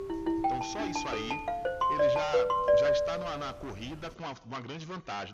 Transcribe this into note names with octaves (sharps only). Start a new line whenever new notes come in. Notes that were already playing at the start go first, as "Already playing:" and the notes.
Already playing: G4
E4
E4
G5
A5
D4
A5
A4
A5
F5
C5
C6
D5
A5
B4
C6
D5
D5